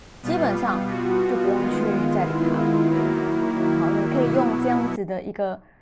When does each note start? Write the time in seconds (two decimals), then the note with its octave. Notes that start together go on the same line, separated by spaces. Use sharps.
0.23 B2 G3 B3 F4
0.90 F#4
1.56 D#3 G#3 B3 F4
2.22 E4
2.56 E4
2.89 D#3 F#3 A#3
3.56 E4
4.22 B2 F#3 B3